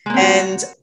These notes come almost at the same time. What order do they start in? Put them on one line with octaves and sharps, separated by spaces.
G#3 A#3 C4 C#5 F#4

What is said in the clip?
And